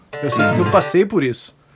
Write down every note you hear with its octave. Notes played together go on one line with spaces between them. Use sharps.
D3
F#4
D3 D#4 F4
E4
D3 F4
F#4
G4